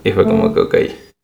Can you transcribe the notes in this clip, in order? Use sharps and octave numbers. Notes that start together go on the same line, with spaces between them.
A3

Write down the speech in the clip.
Y fue como que, ok,